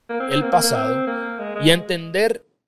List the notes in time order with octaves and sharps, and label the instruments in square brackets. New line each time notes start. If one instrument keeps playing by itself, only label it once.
[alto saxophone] A#3
C4
C4
A#3
A#3
A#3
C4
A#3
G#3
G#3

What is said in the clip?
el pasado y a entender